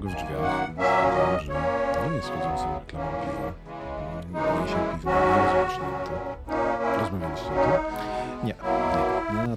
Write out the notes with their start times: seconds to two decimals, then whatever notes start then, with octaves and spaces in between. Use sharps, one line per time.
0.07 F#2 D#3 A#3 G#5
0.43 F#5
0.78 A#2 F#3 A#3 C#4 E5
1.14 D#5
1.49 A#2 A#3 C#4 C#5
2.21 E2 C#3 F#3 B3
2.92 G#2 E3 A#3 C#4
3.63 C#3 E3 G#3
4.33 F#2 E3 G#3 D#4
4.70 E4
5.05 G#2 F#3 C#4 F#4
5.77 A#2 F#3 C#4
6.47 A#2 A#3 C#4 D#4
6.83 E4
7.18 A#2 F#3 C#4 E4
7.54 D#4
7.90 B2 G#3 B3
8.61 B2 F#3 A#3 E4